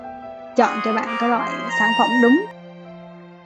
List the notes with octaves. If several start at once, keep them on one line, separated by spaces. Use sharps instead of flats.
E4 F#4 G#4 F#5 C6 D#6
G3 G#3 A#3 A#5 D6
C#4 G#4 C5 C6
A#5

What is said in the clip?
chọn cho bạn cái loại sản phẩm đúng.